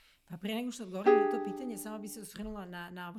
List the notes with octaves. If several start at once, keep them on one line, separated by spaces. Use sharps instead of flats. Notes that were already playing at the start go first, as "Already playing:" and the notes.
D4 G4 G#4